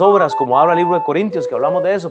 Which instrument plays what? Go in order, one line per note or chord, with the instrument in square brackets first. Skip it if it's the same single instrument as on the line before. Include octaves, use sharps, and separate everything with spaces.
[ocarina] D6
C#6
A5
A5
B4
B4
C#5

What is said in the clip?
obras, como habla el libro de Corintios, que hablamos de eso.